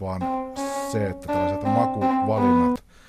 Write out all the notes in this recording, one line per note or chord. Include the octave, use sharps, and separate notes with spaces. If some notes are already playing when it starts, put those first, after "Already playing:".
C4
C#4
D4
C4
C4
B3